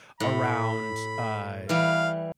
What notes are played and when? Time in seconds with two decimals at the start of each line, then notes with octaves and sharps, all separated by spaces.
0.20 A2 B5
1.69 E3 G3 F5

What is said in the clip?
around. Uh,